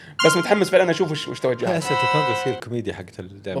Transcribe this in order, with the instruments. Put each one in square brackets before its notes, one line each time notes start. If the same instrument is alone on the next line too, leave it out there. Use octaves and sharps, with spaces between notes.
[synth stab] C6 F6
[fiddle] C5 F#5 [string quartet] B5 E6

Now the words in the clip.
بس متحمس فعلا أشوف وش وش توجهات أسئلة الكونغرس هي الكوميديا حقت دائما.